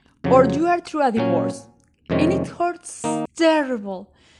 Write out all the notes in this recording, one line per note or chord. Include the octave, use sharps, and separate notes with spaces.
F2 C#3 F#3
A#2 F#3 C#4
F2 C3 D#3 G#3 C#4
D#3 A#3 D#4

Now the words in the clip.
or you are through a divorce, and it hurts terrible.